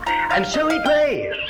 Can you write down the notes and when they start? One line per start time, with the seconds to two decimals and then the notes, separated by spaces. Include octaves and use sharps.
0.06 F3 D#4 A#5
0.30 F5
0.54 D#5
0.70 F5
0.85 G5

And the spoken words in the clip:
And so he prays.